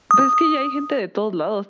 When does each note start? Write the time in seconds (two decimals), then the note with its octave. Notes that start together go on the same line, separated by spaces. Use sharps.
0.11 D#6